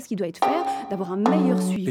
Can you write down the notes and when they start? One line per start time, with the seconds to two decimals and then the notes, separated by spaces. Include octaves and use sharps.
0.42 C#3 G4
1.26 D3 F#3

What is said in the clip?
ce qui doit être fait, d'avoir un meilleur suivi.